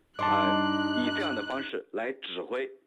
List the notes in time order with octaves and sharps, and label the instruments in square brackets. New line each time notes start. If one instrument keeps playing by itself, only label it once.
[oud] G2 D5 D#5 [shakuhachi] D#4 [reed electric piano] A5 C6 D6 [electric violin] F#6